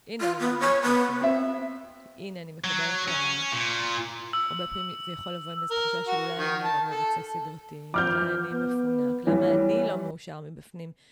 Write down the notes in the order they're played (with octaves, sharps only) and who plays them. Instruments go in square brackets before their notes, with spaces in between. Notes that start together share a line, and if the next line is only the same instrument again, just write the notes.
[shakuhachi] F4
B3
C#5
B3
[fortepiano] C4 E5
[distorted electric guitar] F#3
C#4
A#2
[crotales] E6
[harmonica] A#4
F#4
D#3
A5
A4
[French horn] F3 [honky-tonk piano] D6 F6 G6
[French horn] B3
[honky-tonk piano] E3 G3 [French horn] C#5